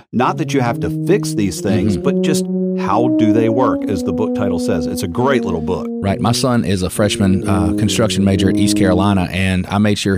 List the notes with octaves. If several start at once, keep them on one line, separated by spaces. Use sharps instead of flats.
C#3
D#3
F3
F#3
F#3
D#4
C#4
B3
A#3
A#3
B2
A#2
G#2
F#2
G#2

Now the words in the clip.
Not that you have to fix these things, but just how do they work, as the book title says. It's a great little book. Right. My son is a freshman uh, construction major at East Carolina, and I made sure